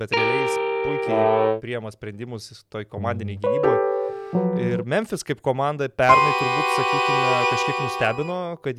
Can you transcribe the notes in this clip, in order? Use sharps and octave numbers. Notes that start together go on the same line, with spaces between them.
G4 A#4
A2
G2
B4 C#5
G4 A4
F3 F#3 B4
F#4 G4 B4 C6 D#7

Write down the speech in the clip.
bet realiai jis puikiai priema sprendimus toj komandiniai gynyboje. Ir Memphis kaip komanda pernai turbūt, sakykime, kažkiek nustebino, kad